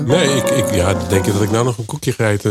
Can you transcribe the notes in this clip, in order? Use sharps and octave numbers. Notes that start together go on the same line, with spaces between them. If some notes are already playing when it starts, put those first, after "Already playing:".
Already playing: B2
F#3 C#5
A#2 D5
F3 C#5
C3
F3 C5
A#2
F#3 B4
A2
G3